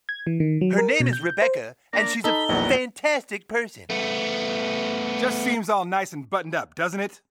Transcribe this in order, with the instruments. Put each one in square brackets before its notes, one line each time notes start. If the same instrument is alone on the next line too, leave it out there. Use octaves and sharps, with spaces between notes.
[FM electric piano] G#6
E3
D#3
F#3
A#4
B2
G6
C5
[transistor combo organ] A#3 D4 [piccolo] A#6
[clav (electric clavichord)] D#4 A4 [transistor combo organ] B5 [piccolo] G7
[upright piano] A#1 E2 [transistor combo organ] F#3 B3 A#4
[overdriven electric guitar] A3 B3